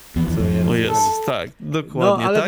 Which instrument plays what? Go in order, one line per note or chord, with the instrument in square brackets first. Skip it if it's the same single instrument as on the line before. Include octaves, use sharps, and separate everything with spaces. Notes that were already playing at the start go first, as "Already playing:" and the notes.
[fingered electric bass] E2
E2
F2
[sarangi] A4